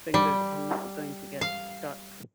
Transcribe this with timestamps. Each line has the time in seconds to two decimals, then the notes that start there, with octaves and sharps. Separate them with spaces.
0.14 G3
1.41 F5